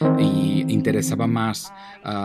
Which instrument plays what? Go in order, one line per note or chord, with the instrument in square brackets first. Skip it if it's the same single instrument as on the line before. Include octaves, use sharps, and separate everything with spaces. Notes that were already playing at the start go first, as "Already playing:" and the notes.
[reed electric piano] D#3 E3 C4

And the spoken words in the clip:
y interesaba más